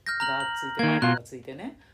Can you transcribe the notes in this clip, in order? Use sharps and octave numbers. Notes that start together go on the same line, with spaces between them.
F6 G6 A#6
A#5 F6 F#7
F#7
D#3 A#3 G#6
B2 F4 F#6